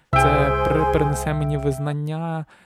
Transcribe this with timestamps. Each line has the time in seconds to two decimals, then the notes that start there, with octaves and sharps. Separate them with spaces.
0.13 C2 G#4 C5 E5 G5 G#5 E6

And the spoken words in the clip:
це принесе мені визнання,